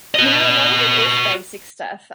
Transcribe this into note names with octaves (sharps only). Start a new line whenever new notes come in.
F#4 D#5